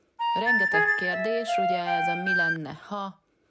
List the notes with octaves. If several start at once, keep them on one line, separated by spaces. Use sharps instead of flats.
A#5
A6
G#4
A6
E5
F5
G5
G6